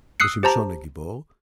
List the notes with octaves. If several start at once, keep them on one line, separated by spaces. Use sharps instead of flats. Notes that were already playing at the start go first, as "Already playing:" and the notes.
D#6 E6 F#6 C7 C#7
G4 C5 A5 A#5